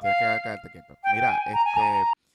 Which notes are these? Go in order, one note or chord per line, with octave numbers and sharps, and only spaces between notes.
F5
G5
G5
G#5
A#5
G#5
A#5